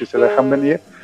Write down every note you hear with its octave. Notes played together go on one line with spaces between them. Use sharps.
G#3 G#4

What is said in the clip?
y se dejan venir,